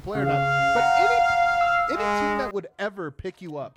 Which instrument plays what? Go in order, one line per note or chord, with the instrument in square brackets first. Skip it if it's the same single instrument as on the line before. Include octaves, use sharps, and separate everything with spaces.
[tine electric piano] C#3 [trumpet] F5
[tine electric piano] F#5 A#5
E6
[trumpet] G#3